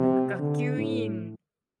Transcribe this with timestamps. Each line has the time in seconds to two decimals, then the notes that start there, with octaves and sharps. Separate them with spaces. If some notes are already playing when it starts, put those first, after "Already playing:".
Already playing: C3
0.39 D3
0.77 A2